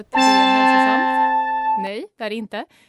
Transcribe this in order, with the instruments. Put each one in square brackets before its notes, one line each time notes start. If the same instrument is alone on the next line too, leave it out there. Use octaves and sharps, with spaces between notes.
[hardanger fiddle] C4 [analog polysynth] A5